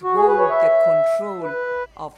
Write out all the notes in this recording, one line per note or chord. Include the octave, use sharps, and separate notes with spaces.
F#4
G#4
B4
C#5
E5
B4